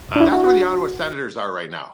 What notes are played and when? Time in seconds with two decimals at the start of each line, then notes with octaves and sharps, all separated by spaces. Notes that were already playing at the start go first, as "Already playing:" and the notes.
0.16 D4
0.20 E4
0.32 F#4
0.44 F#4